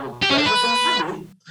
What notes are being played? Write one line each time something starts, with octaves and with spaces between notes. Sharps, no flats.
G4
C#4
D4
B4